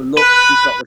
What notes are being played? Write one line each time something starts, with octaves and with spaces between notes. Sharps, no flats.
B4 F#6